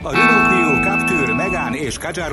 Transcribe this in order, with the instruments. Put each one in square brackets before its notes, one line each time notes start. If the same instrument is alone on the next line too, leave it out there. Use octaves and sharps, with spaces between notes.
[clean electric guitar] E2 A3 [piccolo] E7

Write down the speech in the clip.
A Renault Clio, Captur, Megane és Kadjar